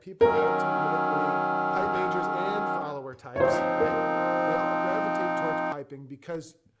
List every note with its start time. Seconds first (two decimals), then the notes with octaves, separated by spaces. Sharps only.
0.21 D#3 F#3 C#4 A#4
3.36 C#5
3.40 F3 C4 D#4 C5
3.80 A#4